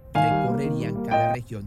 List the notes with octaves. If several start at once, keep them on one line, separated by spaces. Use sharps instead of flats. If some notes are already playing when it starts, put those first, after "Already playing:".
D#3 F5 G#5
G3
A#3
D#3
G3
A#3
A#2 D#5 G5